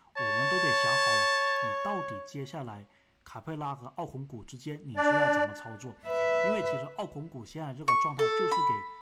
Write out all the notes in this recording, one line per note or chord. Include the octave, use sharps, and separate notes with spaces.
C#5 A5
D4 D5
B4 E5
C#6
A4
B5